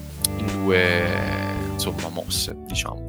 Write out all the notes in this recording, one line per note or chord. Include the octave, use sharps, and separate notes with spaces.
G2 D4